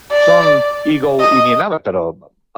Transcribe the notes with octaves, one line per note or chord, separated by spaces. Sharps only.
D5
D#5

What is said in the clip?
son Ego y Nienaber, pero